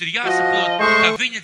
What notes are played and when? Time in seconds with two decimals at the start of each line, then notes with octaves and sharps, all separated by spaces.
0.25 F3 F#4 D#5
0.80 G#3 A3 C5 C#6